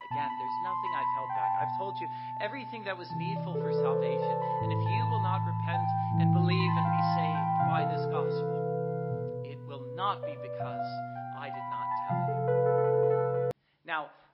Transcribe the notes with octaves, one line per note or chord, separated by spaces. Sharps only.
B5
B2 A5
B5
B5
C6
B5
B5
G5
A5
B2
C3 E3 A5
D5
A4
B4
D5
C5
D5
A5
B5
A2 E3 B5
A5
A5
G5
A2 E3
C6
B5
A5
G5
F5
A5
G5
C3 E3 F5
A4
A4
B4
B2
D5
B2 F5
F5
F5
G5
G5
B5
B5
A5
C3 F3 F5
A4
B4
A4
A4
B4
B4
A4
B4